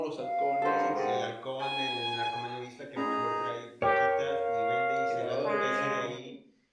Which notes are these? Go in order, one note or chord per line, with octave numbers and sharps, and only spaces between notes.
F5
G2 A4 A#4 C5 F#5
G#2 G4
G#5
A3 C#4 D#4 G#4 D5 A#5
G4 A#4 C#5
F5
G#3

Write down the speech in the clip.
Los halcones. El halcón, el narcomenudista que a lo mejor trae poquitas y vende y El se da un de peso de ahí.